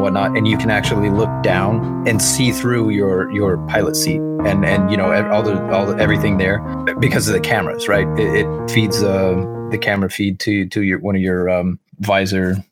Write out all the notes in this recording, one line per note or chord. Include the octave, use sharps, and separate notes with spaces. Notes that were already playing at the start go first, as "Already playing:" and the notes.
Already playing: C4
C3
C2
C2
C2
F3
C3
C2
C4
C3
C4
D#2
D#3
D#3
D#2
G#3
G#3
A#2
G#3
D#2
D#2
C4
D#2
A#3
A#3
D#2
A#3
A#2
A#3
A#2
A#3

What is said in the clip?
whatnot, and you can actually look down and see through your your pilot seat and and you know all the all the, everything there because of the cameras, right? It, it feeds uh, the camera feed to to your one of your um, visor